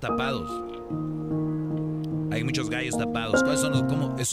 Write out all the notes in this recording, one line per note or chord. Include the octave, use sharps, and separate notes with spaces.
A#3 D#6
F4
D#3
D#3
D#3
D#3
D#3
A#3
C4 F6
C3